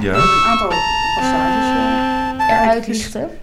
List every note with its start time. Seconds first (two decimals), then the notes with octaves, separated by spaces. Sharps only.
0.15 C#6 E6
0.71 A5 A#5
1.21 C4
2.39 A5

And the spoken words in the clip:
Jullie hebben een aantal passages eh, eruit lichten.